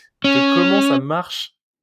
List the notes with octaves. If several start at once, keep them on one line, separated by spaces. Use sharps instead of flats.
C#4